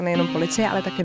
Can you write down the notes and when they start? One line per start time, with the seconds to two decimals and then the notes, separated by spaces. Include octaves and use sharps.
0.15 F3 C4
0.28 D#3
0.36 C#3
0.42 D#3
0.56 C3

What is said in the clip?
nejenom policie, ale taky